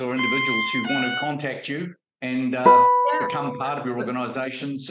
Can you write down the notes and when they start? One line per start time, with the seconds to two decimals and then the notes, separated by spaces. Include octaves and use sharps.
0.17 C6
0.86 F#5
2.66 B4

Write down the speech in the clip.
or individuals who want to contact you and uh, yeah. become part of your organisations.